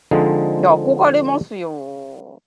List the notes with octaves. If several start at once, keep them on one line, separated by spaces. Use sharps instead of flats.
D3 F3 G#3 C4 D#4